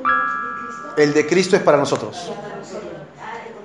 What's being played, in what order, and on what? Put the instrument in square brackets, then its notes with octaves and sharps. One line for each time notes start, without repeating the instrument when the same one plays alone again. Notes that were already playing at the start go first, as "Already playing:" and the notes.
[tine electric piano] D6 E6 F6 G#6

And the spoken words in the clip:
de Cristo, El de Cristo es para nosotros.